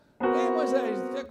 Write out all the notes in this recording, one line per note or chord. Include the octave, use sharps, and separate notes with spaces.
B3 C4 F#4 A#4